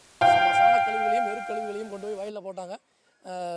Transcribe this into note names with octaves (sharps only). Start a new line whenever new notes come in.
F5 G5